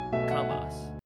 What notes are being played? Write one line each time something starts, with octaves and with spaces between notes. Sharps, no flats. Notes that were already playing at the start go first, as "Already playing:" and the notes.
Already playing: B1 G#5
B2 A3 E5
F#5
D2 G#5